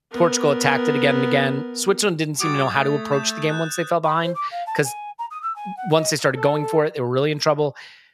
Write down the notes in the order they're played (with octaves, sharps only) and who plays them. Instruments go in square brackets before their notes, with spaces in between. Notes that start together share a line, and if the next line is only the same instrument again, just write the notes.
[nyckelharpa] B3 A#4
[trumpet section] G3 F#4 D6 [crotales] D#6 G#6 A6
[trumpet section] A3
[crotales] G6 E7
F#6 G6
[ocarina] B5
C5
D6
F5
A5
G#5
A#5
D#6
E6
G#5
F#5
D#5
[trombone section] A4